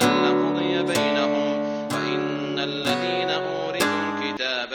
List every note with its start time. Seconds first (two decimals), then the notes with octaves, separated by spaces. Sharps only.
0.01 D2 D3 F#3 B3
0.95 D3 A3 D4
1.90 D2 D3 F#3 C#4 G#4
2.85 C#3 F#3 B3 F#4
3.80 G#2 G#3 D4 G#4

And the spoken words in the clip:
لقضي بينهم وإن الذين أورثوا الكتاب